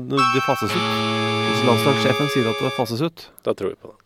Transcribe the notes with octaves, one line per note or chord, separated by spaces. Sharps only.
G5 C#6 E6
A2 G#4 C#5 D6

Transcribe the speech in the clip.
de fases ut. Hvis landslagssjefen sier at det fases ut, Da tror vi på det.